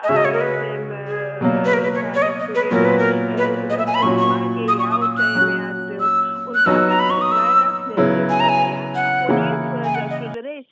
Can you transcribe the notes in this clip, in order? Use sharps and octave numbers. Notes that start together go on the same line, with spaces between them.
D#5
C#3 G#3 C#4 F#4 E5
D#5
C#5
A#4
B4
G#4
B2 F#3 A#3
B4
A#4
B4
C#5
C#5
D#5
D#5
B4
A#2 F#3 B3 F#4 A#4
B4
A#4
B4
D#5
E5
G#5
B5
A#2 F#3 C#4 F#4 C#6
C#6
D#6
C#6
D#6
E6
F#6
F#3 C#4 F#4
E6
F#6
F#3 B3 D#4 F#4 E6
A#5
B5
C#6
D#6
E6
C#3 F#3 B3 E4
G#5
A#5
G#5
F#5
C#3 E3 A#3 E4
G#5
F#5
D#5